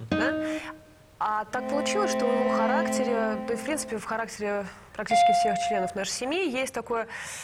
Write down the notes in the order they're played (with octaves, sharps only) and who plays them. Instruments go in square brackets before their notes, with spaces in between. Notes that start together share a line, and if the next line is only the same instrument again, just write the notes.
[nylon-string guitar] D#4
[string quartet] A3 C4
[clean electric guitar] F5